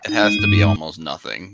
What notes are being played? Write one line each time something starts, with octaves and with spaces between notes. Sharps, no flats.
D#4
G#3
G2